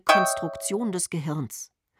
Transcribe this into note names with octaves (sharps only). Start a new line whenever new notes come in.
C#5 D#5 E5 G5